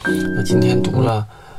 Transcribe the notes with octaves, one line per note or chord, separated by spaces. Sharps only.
F#2 D#3 F#3 G6
F#2 D#3 F#3
C3